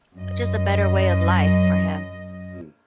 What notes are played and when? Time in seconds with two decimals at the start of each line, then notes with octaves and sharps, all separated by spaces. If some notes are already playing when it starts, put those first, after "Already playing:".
0.16 F#2 D#5